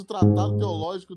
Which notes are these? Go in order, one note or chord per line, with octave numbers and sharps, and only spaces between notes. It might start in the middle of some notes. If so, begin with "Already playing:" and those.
G#2